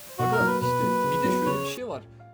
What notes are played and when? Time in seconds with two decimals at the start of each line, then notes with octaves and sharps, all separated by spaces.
0.18 B2 F#4
0.32 A#4
0.39 F#3 A#3
0.46 B4
0.61 B2 B4
0.82 F#3 A#3
1.04 C#3
1.24 F#3 B3
1.46 C#3 C#5